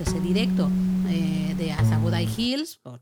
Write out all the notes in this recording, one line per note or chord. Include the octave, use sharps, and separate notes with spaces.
F#3
A2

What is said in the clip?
ese directo eh, de Asabudai Hills,